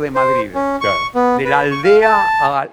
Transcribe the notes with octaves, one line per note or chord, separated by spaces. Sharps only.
C5
C#4
C#6
B3
B4
C#6
F5
A5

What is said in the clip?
de Madrid Claro, de la aldea a